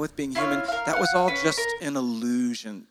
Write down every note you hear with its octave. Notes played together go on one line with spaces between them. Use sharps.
E4 F4 C#5 F5
A#4 F5
F5 F#5
C#4 B4
A#4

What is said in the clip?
with being human, that was all just an illusion.